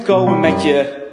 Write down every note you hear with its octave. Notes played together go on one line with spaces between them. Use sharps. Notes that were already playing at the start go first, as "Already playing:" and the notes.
B2
G3
F#2